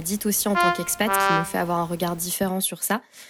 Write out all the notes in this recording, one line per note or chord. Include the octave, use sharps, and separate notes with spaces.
F4
G3